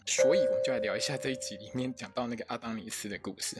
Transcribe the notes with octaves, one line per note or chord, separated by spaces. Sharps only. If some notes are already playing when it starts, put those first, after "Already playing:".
C5 D5